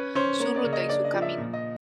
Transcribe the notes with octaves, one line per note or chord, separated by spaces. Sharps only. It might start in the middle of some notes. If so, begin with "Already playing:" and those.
Already playing: C#4 B4
C#4 C5
A#3 C#5
D5
C#3
D#5
D4 D5
D#5
F3
E5
A#2
D#5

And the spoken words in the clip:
su ruta y su camino.